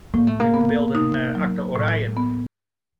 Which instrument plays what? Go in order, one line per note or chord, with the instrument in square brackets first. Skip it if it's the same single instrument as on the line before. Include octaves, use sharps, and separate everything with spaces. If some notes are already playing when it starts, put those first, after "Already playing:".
[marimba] A2 [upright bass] A#3
[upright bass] A3
A#3
[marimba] B3
D#4
F#3
A2
B3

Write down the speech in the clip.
we would build an uh, Acta Orion